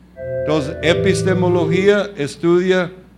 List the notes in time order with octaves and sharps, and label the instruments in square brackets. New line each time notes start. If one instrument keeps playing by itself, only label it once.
[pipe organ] E2 B2 C5 E5
B4 D5
A2 E3 G4 B4
E2 D3 E4 G4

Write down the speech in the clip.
Entonces, epistemología estudia